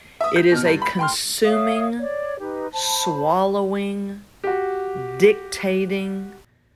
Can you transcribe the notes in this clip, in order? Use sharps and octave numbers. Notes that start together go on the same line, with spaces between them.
E5 D#6
G6
B2 F6
G2
B5
G5 C6 F6
C#5 E5 F5 D#6
C#5 D5
D#4 G4 B4
C5 A5 B5
F#4 G4